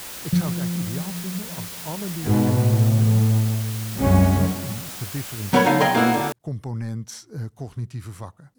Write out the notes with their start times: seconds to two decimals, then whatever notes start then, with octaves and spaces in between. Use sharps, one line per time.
0.33 F3
2.24 G#2 B2
2.56 A2
3.97 C2 F#2 F#3 G#3 C#4
5.53 F#3 B3 A#4 C#5 B5
5.65 D3 F#3 D#4 F5
5.80 B1 G#4 D#5 G5 A#5 C6
5.95 A#3 B3 E4 F#4
6.14 D3